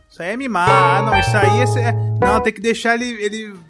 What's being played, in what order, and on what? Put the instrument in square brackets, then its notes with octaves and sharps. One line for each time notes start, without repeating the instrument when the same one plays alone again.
[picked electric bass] C3 C#4 [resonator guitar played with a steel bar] A4 A#4 C#5
[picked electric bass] F#1 [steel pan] G5 A5
[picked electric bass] A#2
[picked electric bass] A2 [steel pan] G#4
[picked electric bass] D1 A3 C4 [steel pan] B4 F#5